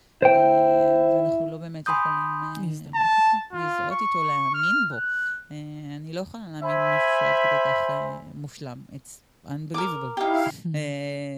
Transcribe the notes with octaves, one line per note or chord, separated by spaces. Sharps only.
E4 C5 G5
G#5 B5 C6 D#6 G6
A5
F4
C#6
F6
F#6
C5 E5 G#5 B5
A#4 D6
D#4 E4 G4 F5